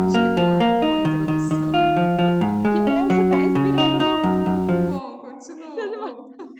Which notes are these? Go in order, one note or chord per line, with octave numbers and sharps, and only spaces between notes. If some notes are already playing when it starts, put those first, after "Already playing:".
Already playing: F#2
A#3
F3
A#3
D#4
D#3
D#3
D#3
F4
F3
F3
G#2
G#3
C#4
F#3
C#4
C#3
D#4
D#4
F#2
F#2
F3